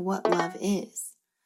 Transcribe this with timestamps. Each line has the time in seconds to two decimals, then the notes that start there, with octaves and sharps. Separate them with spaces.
0.25 A3
0.32 D4
0.39 F#4